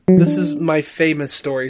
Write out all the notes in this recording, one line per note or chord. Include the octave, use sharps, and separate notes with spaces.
F#3
E3
D4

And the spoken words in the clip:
This is my famous story.